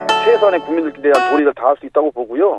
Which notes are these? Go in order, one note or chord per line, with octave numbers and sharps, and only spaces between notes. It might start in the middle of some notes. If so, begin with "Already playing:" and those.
Already playing: D3 F#3 A3
A4
F#4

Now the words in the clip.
최선의 국민들에 대한 도리를 다할 수 있다고 보고요.